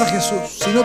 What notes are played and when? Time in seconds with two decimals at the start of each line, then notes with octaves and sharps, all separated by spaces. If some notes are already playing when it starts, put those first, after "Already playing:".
Already playing: D#3 A#3 D#4
0.61 D#3 A#3 D#4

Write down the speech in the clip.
a Jesús. Si no